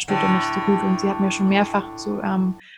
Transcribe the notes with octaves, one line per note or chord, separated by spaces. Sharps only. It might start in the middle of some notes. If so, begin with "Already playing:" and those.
A2 D3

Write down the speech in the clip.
Stute nicht so gut. Und sie hat mir schon mehrfach zu ähm,